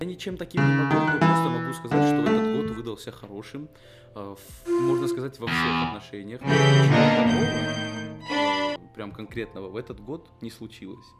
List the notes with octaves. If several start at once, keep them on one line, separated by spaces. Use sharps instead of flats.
C#3
D#3
F#6
E3
D3
A3
F4
E2
C#3 E3 G4 A4 B5 G6
A#2 D3 A#3 B3 D4 D#4
A2 D#3 G6
D4 B5